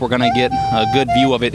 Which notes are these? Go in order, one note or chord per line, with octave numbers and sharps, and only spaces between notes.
F5
G5
G5
F5